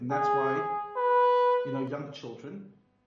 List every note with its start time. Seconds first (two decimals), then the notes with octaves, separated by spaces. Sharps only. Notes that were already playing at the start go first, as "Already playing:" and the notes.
0.11 G#4
0.96 B4